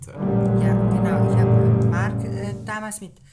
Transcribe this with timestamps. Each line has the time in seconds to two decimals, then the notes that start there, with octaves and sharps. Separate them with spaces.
0.15 A1 F#2 A#2 D3 G3